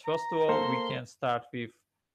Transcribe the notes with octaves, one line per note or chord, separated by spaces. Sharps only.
A#5
A#3 A4 C5 C6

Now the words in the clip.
First of all, we can start with